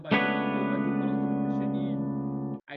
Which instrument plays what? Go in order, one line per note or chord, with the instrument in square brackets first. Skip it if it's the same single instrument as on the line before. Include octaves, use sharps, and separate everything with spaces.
[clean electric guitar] C#2 A3 B3 D4 B4 C#5